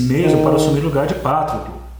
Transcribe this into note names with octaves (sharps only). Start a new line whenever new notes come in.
D#3